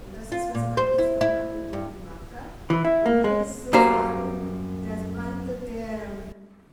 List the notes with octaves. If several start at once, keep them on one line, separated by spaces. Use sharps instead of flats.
F4
A#2
C5
E4
E4
G2
E3
E4
A#3
G#3
F#2 G3 A#3 C5 F5 A#5